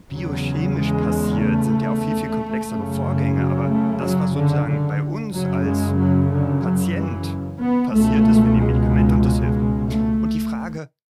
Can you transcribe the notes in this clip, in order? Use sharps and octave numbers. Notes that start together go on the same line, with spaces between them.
E2 C#3 F#3
G#3
A3
F#2 C#3
F#3
A3
F#3
D3
D3
F#2 C#3 F#3
G#3
F#3
D3
F#3
E3
B3
C#2 B2 A3
G#3
G#3
A3